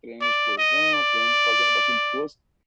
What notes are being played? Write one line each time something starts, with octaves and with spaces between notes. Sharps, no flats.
D5
D#5
D5